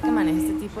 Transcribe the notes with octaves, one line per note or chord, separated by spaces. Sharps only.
D#4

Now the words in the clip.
que maneja este tipo